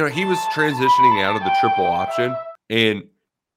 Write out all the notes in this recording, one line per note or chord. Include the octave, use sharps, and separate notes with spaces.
A5
B5
A5
G5
E5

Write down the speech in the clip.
know he was transitioning out of the triple option, and